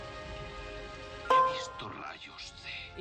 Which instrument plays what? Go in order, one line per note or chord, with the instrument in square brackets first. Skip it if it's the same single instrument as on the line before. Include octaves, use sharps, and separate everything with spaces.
[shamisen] C5